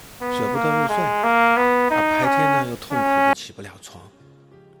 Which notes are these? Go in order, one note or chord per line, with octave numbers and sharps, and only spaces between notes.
B3
A#3
G#3
A#3
B3
D#4
C#4
C#4